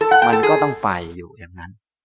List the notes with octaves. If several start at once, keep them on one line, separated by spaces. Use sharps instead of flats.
A4
F#5
G5
A4
G#4